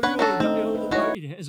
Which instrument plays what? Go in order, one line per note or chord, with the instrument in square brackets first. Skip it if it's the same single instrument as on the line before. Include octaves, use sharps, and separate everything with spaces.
[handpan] C#4 D4 [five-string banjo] B4 C#5 F#5
[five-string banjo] F#3 F#4 A4
[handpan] A3 D#4 [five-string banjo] C4
[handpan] B4
[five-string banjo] G#3 F#4 [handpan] D#4 E4 C#5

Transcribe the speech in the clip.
you're oh, oh, oh as